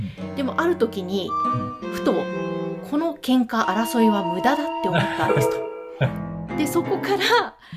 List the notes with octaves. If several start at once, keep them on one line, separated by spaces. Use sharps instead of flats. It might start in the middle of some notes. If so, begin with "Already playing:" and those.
F#2 D#3
D6
B3 D#4
F#3 G3 A3 F4 C5
E3 G4
E4 A#5
A4 B4 G#5
E2 G#2
D#2 G#2 B2 C4 F4
C3 C#4 D#4 A4 B4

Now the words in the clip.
でも、ある時にうん、ふと、この喧嘩、争いは無駄だって思ったんですと。で、そこから、